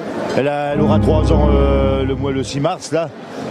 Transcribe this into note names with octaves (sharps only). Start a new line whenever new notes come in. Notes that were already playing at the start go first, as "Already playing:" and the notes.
G1 C2 G#2 G#3